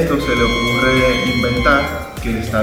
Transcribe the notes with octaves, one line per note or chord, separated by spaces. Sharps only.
C6 C#6